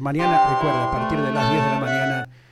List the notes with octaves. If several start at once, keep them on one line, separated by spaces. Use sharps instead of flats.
G2 C3 G4 C6
E4
A3
C#4 A4 A5
E5 F#5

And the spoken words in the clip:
Mañana, recuerda, a partir de las 10 de la mañana,